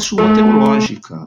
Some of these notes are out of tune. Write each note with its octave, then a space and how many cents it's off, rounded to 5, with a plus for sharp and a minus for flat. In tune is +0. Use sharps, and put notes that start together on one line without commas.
A3 -35